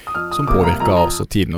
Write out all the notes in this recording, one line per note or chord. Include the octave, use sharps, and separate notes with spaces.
D#6
F2 F6
D#6
C3 G3 A#3 D6
A#5
F2 A#5
A#5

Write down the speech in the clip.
Som påvirka også tidene.